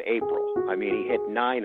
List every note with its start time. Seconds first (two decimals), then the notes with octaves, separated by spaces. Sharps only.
0.21 G#4
0.56 F#4
0.90 F#4
1.09 G#4